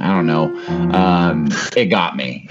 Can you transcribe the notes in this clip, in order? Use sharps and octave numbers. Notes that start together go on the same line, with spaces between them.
F4
E2 F3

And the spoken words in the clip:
I don't know. Um it got me.